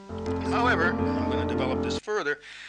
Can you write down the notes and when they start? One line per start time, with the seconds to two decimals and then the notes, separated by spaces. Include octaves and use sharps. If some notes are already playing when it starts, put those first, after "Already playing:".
Already playing: G3
0.09 F1
0.26 F2
0.44 C3 A3
0.63 F1
0.81 F2 A#3
0.99 F2
1.06 D4
1.16 F1 D#4
1.35 F1
1.53 C3 F4
1.71 F1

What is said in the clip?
However, and I'm going to develop this further,